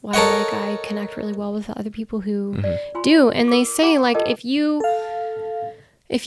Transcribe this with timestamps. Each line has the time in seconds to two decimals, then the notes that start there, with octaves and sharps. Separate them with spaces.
0.13 A4 A#4 C#5 D#5 F#5
2.64 D5
2.95 F4 G#5 B5 C6
3.48 A#4 D6
3.82 G4 F#5 G#5 A#5 D6
4.14 F4 A4 A#4 D#5 G5 A5
4.80 A4 F5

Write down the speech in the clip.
why like I connect really well with other people who Mm-hmm. do. And they say like if you if